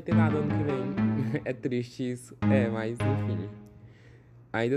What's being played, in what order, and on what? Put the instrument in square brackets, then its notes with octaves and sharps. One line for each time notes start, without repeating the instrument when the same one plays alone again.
[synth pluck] A2 A3
G2 G3
G#2 G#3
G2 G3
A2 A3
G#2 G#3
G#2 G#3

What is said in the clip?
ter nada ano que vem. é triste isso. É, mas enfim. Ainda